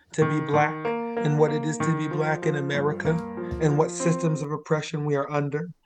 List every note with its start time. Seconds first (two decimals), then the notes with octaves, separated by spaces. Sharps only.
0.22 D#3
0.54 D#3
0.85 A#3
1.17 A#3
1.48 A#3
1.80 D#3
2.11 F3
2.42 F3
2.74 G2
3.05 A#3
3.37 F3
3.68 F3
4.00 C4